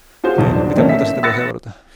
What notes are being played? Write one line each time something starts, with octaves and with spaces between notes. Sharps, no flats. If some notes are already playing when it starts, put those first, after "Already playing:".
F4 F#4 G#4 C5
B1 E2
D4
D#3 E3 A3 A#3 C4 C#4
E5 B6
E6 F#6 A6 A#6 C#7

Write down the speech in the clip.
niin mitä muuta sitten voi seurata?